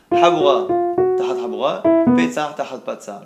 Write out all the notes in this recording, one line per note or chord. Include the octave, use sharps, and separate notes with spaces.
F4
F#4
F4
F#4
E4
B3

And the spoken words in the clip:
Habura, Tahat Habura, Petzar, Tahat Patzar.